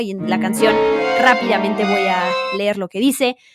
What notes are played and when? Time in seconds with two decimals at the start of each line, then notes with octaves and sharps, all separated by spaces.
0.20 D2 D#3
0.57 C#4 D#4 A4 C#5
1.00 C5 F5 F#5
1.44 G3 A3 D#4
1.80 F5 F#5 D#6
2.19 C5 E6